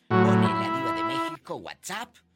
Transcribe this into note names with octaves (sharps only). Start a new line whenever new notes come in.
A2 F#3 F#4
E4